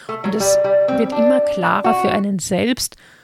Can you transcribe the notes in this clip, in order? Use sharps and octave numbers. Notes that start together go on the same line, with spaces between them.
A3
F#3
G3
G3
C4
D4
F#4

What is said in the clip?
und es wird immer klarer für einen selbst,